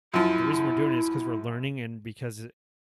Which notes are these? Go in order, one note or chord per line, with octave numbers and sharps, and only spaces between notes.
F#2 F3 E4